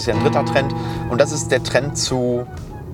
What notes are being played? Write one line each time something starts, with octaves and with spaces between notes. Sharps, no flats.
A#2 E3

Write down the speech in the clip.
es ja ein dritter Trend, und das ist der Trend zu,